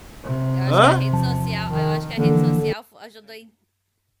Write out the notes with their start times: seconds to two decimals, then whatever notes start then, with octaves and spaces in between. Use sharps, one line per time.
0.24 C3
1.12 E2 F3 A5
1.65 D#3
2.18 D3 E3 F3 A#3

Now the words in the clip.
Eu acho Hã? que a rede social, eu acho que a rede social ajudou em...